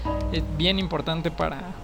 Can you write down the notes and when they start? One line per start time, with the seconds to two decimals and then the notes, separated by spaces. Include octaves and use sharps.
0.05 G2 D#4 D5 A5 B5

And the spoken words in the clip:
es bien importante para,